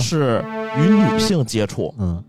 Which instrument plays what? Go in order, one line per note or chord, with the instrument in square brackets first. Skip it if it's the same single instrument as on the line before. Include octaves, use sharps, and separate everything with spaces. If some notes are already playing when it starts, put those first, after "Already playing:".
[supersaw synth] A3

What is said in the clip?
是与女性接触，嗯。